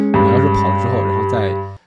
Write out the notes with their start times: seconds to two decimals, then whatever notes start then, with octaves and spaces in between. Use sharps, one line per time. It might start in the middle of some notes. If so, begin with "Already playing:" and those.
Already playing: G#3 C#4
0.14 G2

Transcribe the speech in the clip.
我要是跑了之后，然后再